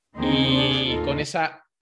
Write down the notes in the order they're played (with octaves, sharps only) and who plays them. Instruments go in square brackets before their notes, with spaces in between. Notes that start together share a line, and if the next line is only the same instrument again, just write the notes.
[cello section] D#2 D#3 C4 D#4 G#4 C5
D4 G#4
D#2 A2 D#4 F4 A4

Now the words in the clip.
Y con esa,